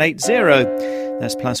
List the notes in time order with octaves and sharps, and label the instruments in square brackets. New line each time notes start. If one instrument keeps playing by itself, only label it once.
[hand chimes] D4 C5 E5 F#5